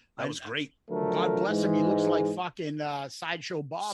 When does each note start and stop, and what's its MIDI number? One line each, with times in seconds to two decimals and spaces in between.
0.90 1.43 50
0.90 1.43 53
0.90 1.43 54
0.90 1.43 57
0.90 1.43 69
0.90 1.43 70
1.48 2.33 44
1.48 2.33 52
1.48 2.33 56